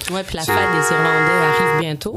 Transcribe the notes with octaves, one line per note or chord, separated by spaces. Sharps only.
F#4 G#4 A#4